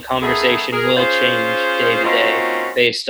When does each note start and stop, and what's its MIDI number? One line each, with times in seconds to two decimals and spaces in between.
0.22 0.64 51
0.22 0.64 57
0.22 0.64 59
0.22 0.64 61
0.22 0.64 68
0.73 0.90 68
0.73 0.90 70
0.97 2.01 61
0.97 2.01 65
0.97 2.01 68
0.97 2.01 72
2.05 2.70 58
2.05 2.70 60
2.05 2.70 61
2.05 2.70 63
2.05 2.70 65
2.05 2.70 66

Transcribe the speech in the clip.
conversation will change day to day based